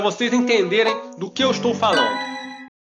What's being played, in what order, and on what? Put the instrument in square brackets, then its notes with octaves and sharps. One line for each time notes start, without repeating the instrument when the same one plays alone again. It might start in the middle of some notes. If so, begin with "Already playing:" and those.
[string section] B3
[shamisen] A4 A#4 C#5
[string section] G2 D3
[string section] C4 G#5 B6 [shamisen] C#4 D#5 [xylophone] B5 F#6 G6